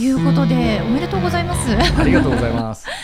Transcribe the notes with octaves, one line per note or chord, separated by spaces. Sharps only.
E3
C#2
F#2
C#2
G#1 D2
D1 A2 C4